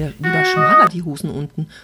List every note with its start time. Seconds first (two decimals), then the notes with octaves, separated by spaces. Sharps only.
0.24 F#4
0.56 D#5